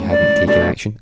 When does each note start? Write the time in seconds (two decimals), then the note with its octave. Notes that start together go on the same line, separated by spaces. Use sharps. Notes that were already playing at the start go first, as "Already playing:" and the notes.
Already playing: G#2 E3 A3 C#4
0.10 D5
0.47 B2 A3 D4 D5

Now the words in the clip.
hadn't taken action.